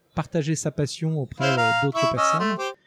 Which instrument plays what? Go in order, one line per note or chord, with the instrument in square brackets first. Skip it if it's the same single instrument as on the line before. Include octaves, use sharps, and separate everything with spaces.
[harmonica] E4 C5 F5
F5 A#5
E4 E5 C#6
C#4 D#5 E6
A3 C6
G4 C5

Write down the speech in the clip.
partager sa passion auprès d'autres personnes.